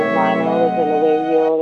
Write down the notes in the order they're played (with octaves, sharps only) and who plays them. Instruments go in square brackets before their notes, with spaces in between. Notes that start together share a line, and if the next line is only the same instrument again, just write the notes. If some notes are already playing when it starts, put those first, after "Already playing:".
Already playing: [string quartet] C3 F#3 A3 C#5 E5
D#5 F#5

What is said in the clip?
humano, desde lo bello,